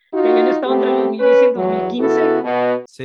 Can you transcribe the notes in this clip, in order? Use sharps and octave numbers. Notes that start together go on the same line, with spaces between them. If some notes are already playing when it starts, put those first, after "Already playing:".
D#4 F4 F#4
A3 B3 C4 G4
C#4 B4
E2 F#3
C#3 B3 E4 F#4 A4
B2